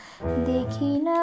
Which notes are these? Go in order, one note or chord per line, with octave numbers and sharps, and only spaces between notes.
E2
A2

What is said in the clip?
देखिन